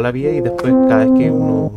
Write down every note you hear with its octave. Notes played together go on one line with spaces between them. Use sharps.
F3
C4
D#3